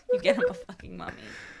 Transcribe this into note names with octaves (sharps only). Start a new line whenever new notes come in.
B4
C#5
B4